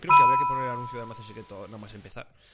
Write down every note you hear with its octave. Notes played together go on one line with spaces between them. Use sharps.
B5 E6 D#7